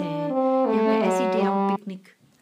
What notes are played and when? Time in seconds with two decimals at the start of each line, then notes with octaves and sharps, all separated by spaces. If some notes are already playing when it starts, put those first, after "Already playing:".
Already playing: D4
0.30 C4
0.66 A3
1.03 F#3
1.39 G3